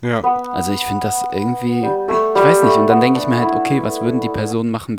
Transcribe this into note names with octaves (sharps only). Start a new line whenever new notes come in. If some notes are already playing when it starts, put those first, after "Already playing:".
B3
G3
A3
G3
A3
B3
D4
E4